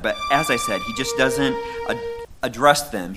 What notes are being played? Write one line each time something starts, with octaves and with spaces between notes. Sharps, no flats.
D6
A#4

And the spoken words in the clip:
But as I said, he just doesn't ad- address them.